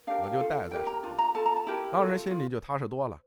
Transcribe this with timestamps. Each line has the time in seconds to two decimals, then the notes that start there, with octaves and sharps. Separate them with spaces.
0.07 D4 G4 A#4 F5
0.24 F5
0.40 F4 A4
0.71 E4 G4 A#4 G5
0.87 A#5
1.03 D4 F4
1.18 A#5
1.35 F4 A4 A5
1.46 A#5
1.57 A5
1.67 E4 G4 A#4
1.99 F4 A4
2.31 F4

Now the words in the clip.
我就戴在手上了。当时心里就踏实多了。